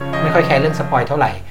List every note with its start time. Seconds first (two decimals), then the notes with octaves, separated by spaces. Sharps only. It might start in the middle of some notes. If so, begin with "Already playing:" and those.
Already playing: F2 C#3 F3 C#5
0.13 F2 D#5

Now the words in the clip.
ไม่ค่อยแคร์เรื่อง spoil เท่าไหร่